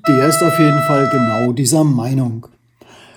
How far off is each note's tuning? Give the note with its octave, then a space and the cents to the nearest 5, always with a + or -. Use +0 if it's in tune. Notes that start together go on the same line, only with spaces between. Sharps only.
E5 +0 E6 +0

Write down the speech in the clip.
der ist auf jeden Fall genau dieser Meinung.